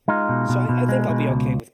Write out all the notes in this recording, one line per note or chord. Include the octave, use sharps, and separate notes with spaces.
G#3 D#4 F4
B2
B2
B2
G#3
B2
C#2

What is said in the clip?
so I, I think I'll be okay with